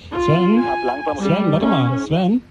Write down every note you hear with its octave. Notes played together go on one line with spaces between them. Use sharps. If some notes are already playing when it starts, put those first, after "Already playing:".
F4
G#5
G3
C#4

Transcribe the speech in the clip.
Sven? Ich hab langsam Sven, richtig warte mal. Sven?